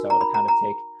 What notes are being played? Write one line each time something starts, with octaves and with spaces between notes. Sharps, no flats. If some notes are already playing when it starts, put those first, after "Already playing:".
Already playing: D#4 F#4 A#4
A#5
B5
A#5
A#5